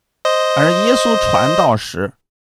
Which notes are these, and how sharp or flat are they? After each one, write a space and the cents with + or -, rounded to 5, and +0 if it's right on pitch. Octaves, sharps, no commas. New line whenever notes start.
C5 +0 D#5 +0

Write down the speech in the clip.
而耶稣传道时